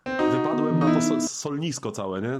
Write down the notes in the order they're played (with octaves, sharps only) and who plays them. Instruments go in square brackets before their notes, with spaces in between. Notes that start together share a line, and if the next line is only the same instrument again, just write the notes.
[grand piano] C4
[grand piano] D#4 [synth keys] F#4
[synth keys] F#4
B3
E3
[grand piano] D#4
[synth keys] B3 [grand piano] E4
[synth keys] D#4